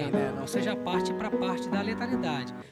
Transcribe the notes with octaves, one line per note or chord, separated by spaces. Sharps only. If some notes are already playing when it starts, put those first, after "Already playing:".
Already playing: D#3
G#3
B3
F#3
B3
G2
B2